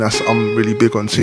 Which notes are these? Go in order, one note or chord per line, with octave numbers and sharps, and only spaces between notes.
G#4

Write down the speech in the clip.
that's I'm really big on too.